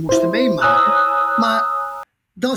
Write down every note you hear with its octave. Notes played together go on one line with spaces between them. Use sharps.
E4 C5
C#5 G#5 A#5 D#6 E6 F#6